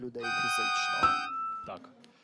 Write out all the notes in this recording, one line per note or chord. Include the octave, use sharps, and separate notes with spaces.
F#5 G5 D#6 G6
E6